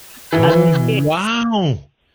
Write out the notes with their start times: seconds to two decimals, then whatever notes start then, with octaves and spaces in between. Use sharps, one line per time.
0.32 E3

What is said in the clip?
Oh, wow.